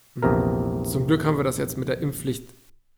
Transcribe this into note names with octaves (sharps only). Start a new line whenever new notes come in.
A#1 E2 C3 A#4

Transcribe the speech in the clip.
Hm, zum Glück haben wir das jetzt mit der Impfpflicht